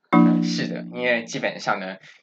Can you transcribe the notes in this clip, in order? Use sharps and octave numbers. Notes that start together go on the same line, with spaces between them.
F3 A#3 D4 E4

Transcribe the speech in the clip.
嗯，是的，因为基本上呢，